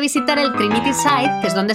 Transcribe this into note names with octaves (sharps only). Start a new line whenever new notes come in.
B3 E6
G6
B3
E6
G#2 D#6
E2 G#5
A#5
E3
A#5
C#3 G#5
G3 G5
G3 E5